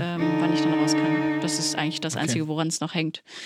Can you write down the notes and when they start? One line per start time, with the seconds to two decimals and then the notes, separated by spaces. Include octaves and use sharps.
0.18 D3 D#4